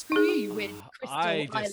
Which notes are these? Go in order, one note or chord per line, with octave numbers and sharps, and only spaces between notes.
D#4 G#4